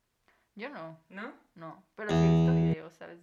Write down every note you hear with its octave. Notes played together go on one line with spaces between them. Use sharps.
E2